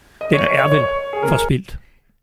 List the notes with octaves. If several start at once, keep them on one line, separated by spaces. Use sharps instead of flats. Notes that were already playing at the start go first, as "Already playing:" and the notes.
D#5
C#5
C#5
C#5
C#5
G#4
A#4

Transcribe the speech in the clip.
Den er vel forspildt?